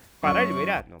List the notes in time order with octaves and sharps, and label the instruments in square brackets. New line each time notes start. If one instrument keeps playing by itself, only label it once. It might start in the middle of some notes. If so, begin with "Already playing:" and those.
[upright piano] F#2 [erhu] C#6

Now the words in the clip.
para el verano.